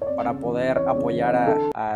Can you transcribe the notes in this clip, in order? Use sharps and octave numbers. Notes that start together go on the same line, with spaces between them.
C#5
F2 D5
C#3
E3
F2
F2 C#5
C#3
E3
D#5
F2
D3 A4